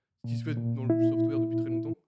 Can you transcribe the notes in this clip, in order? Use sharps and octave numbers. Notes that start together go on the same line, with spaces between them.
A#2
A#2
E4